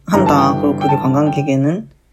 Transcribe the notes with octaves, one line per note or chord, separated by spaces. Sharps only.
G1 G2 E3 G3 A#5
A5
G5
G5
A5
G5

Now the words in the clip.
한다. 그리고 그게 관광객에는